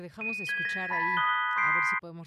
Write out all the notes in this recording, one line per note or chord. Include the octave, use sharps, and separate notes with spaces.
D#7
G#6 B6 G7
A#6
A5 B5 A6 B6
D#6 F#6 G7
C6 D#6 G6 B6 C7 D7